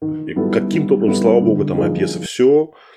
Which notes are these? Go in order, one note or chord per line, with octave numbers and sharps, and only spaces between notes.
D#3
G3 B3 E4 A4
D#3
G3 B3 E4 A4
D3
F3 A#3 D#4 G#4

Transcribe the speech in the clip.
Uh-huh. И каким-то образом, слава богу, там моя пьеса все